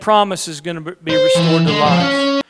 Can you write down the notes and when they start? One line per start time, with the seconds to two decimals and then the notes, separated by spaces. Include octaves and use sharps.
1.10 C5
1.35 E3
1.68 G#3
1.86 F3
2.00 C#4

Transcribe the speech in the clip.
promise is going to be restored to life,